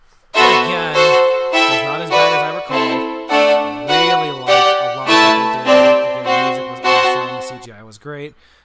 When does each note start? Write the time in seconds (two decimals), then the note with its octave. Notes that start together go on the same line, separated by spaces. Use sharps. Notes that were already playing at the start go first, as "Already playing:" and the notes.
0.34 B3 F#4 A4 C5 E5
0.93 F#4 A4 C5
1.52 E4 A4 E5 G5
2.11 F#4 B4 D5
2.70 C4 E4 A4
3.29 A3 D4 A4 D5 F#5
3.88 F#4 B4 F#5
4.47 G4 D5 F#5
5.06 A3 E4 B4 E5 A5
5.65 C4 G4 D5 A5
6.24 C4 F#4 C5
6.83 C4 F#4 C5 F#5 A5